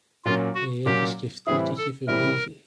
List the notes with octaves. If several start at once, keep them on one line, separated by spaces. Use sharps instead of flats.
A#2 F#3 A#3 C#4 F4
F#4
A#2 F#3 A#3 C#4 G4
A2 E3 G3 C4 E4 G#4
A4
A2 E3 G3 C4 E4 A#4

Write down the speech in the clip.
ε, έχει σκεφτεί και έχει, εφευρεί,